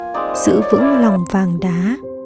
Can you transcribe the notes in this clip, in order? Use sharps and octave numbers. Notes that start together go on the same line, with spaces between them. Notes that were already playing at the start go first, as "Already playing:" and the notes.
Already playing: A#3 F4 G#5
G#3 C4 D#4 D5
C5
C#5
D5
A#3 C#4 E4 D5
C5